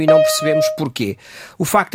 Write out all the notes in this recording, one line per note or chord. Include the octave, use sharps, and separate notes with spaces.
D#5